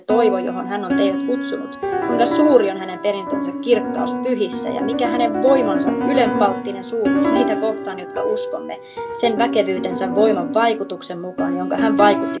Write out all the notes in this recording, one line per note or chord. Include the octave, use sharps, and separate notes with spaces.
B3
C#4
G4
F#4
E4
D4
E4
D4
C#4
B3
A#3
B3
A#3
B3
C#4
D4
E4
D4
F#4
E4
D4
C#4
A#3
B3
A#3
B3
A#3
C#4
D4
E4
G4
B4
A#4
A#4
G4
C#4
A#3
B3
B3
D4
C#4
C#4
C#4
E4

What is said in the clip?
toivo, johon hän on teidät kutsunut, kuinka suuri on hänen perintönsä kirkkaus pyhissä ja mikä hänen voimansa ylenpalttinen suuruus meitä kohtaan, jotka uskomme, sen väkevyytensä voiman vaikutuksen mukaan, jonka hän vaikutti